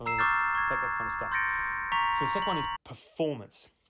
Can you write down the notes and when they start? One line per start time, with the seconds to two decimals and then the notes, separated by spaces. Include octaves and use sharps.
0.06 A#5 E6 C7 E7
0.19 C#6 D6 E6 F6 G6 A6
0.55 C#6 G#6
1.32 C6 G6 A6 A#6 C#7 D7
1.92 A#5 C#6 B6 F7
2.42 F#7